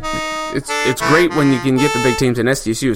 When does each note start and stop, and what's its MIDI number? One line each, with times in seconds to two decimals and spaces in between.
0.03 0.52 63
0.69 0.90 62
0.69 0.90 69
1.01 1.21 52
1.01 1.21 57
1.01 1.21 64
1.30 1.66 53
1.77 2.18 69